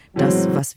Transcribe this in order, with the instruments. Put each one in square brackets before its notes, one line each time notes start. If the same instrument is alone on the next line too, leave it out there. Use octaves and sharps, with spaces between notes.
[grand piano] A2 E3 G#3 C4 [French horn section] F#3